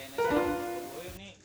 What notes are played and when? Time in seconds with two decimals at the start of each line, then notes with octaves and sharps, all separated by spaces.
0.18 A#4
0.24 B4
0.30 D4
0.36 F4